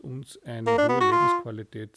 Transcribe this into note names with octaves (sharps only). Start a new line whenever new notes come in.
A#3
D4
B3
F#4
F4